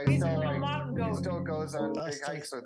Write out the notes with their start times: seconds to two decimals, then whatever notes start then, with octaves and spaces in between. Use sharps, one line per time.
0.07 F#2 C#3 F3 C4
0.92 F#2 F3 C4
1.77 A3 D#4 A#4 C#5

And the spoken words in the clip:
He's, he's a still little like, mountain he still goes on That's big hikes with